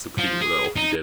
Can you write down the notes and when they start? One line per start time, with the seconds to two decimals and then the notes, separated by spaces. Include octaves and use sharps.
0.18 F3
0.41 G#4
0.76 D#4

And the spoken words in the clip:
zu kriegen oder auch wie der